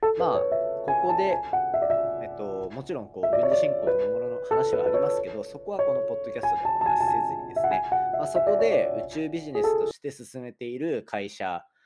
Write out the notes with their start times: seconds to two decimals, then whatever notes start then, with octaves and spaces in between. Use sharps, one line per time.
0.03 A4
0.20 B4
0.35 C#5
0.52 E5
0.88 G#5
1.09 A5
1.31 G#5
1.53 F#5
1.74 E5
1.82 D5
1.90 E5
3.23 E5
3.33 D5
3.43 C#5
3.51 D5
3.87 B4
4.51 A4
4.73 B4
4.86 B4
4.94 C#5
5.79 C#5
6.43 G#5
6.65 A5
6.81 A5
6.86 G#5
7.01 A5
7.08 G#5
7.56 E5
7.64 F#5
7.71 G#5
7.92 F#5
8.13 E5
8.36 E5
8.47 D5
8.59 C#5
8.72 D5
9.55 G#4
9.64 A4